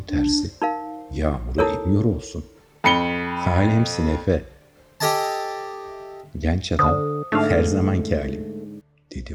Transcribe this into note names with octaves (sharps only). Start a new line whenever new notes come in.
D4
D#4 A#4 F5
D#4 E4 A4 A#4 C#5
F2 B5 C#7 G7
G4 A4 D#5 G#5 A5
D3 C5 D#6
G#2 D3 A3 F5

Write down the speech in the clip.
tersi. Yağmuru emiyor olsun. Halemsin Efe. Genç adam her zamanki halim dedi